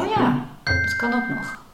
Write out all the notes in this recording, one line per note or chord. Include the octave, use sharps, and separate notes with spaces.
B2 B3
F2 A2 C#3 G6 C7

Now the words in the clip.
Oh ja, dat kan ook nog.